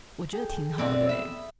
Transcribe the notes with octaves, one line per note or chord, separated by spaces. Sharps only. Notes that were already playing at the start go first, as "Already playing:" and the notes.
G#4 A4 G5
B2 D3 C4 E4 D5 E5
B3 E5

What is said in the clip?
我觉得挺好的，诶。